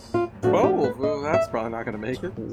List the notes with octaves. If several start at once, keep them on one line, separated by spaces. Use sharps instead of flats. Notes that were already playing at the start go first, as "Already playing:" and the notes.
F4
F3 A3 D4 F#4
G4
B4
D#5
E5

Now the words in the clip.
Twelve. Ooh, that's probably not gonna make it.